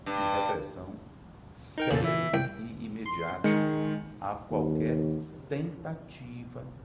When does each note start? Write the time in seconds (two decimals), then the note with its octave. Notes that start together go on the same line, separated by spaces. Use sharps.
0.06 G2
1.78 D#4 A#4 G5
1.91 E2 A#2 C#3 A4
2.03 E3 E5
2.34 C2 G5
3.06 C6
3.44 D#3 G#3 C#7
4.50 D#2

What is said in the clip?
e repressão célere e imediata a qualquer tentativa